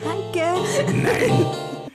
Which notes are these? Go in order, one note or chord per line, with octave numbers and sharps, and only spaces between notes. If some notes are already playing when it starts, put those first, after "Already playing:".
Already playing: A2 F3 A3 G#4
F2 C#3 F#3 A#3
D2 C3 D#3 G4
F4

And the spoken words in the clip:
Danke. Nein!